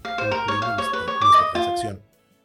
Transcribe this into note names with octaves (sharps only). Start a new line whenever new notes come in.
F5
C5
A#4
C#5
F5
C#5
B4
C#5
D6
D#5
F4